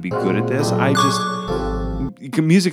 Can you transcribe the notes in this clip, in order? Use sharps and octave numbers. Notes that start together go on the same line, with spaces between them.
A#2 G#3 C4 F4 F#4
B1 D4 E4 G4 D#5
G#4 C#5 C#6 D6 F#6
G#1 C3 F3 F4 G4 A4